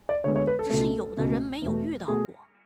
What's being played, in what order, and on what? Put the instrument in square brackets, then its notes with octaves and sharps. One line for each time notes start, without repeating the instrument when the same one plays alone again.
[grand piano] D5
D2 D3 G#3 B3 C#5
C#5
B4
A4
C#2 B2 A3 A4
C#2 B2 A3
E2 B2 A3
B2 A3 G#4